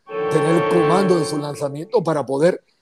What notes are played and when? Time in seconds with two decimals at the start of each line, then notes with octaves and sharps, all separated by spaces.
0.11 D3 D#3 F3 A4 C#5 G5